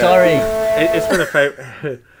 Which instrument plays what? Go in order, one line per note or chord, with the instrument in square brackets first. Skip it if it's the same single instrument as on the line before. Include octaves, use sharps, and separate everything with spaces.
[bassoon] A3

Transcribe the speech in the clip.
sorry. It, it's been a favorite.